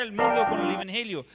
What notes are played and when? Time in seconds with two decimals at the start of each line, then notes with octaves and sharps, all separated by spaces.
0.19 A#4 D5 F5 A5 A#5
0.30 G5
0.47 F#3 D4 F4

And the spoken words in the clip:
el mundo con el Evangelio.